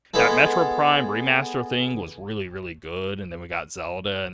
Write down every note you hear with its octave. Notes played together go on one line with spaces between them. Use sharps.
G#3 B3 E4 A4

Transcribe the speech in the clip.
that Metroid Prime remaster thing was really really good, and then we got Zelda, and